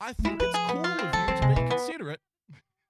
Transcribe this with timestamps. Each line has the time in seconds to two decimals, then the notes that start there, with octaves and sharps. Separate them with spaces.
0.19 A3
0.25 G#3 E4
0.40 F3 B4
0.54 G#4
0.69 B3
0.84 F4
0.99 C4
1.13 F3 A4
1.28 F3 C4
1.42 C3 G#3
1.56 B2 E3
1.70 B3